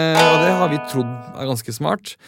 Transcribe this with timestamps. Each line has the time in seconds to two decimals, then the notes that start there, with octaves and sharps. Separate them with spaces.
0.15 G#3 A3 B3